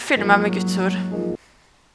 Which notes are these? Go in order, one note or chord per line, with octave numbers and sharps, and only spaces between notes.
G#2 F3 F#3 A#3 D#4 G#4
F3 A#3 D#4 G#4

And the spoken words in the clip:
å fylle meg med Guds ord,